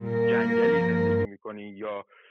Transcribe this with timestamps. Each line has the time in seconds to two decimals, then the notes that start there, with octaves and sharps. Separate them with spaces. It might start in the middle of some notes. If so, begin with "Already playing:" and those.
Already playing: A#2 G3
0.11 A#3 A#4
0.61 G2 F3